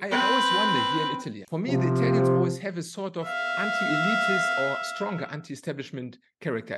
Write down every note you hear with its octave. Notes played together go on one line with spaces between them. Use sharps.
C4 B4
C3 F3
E5 F5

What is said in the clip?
uh, I, I, always wonder here in Italy, for me, the Italians always have a sort of anti elitist or stronger anti establishment character.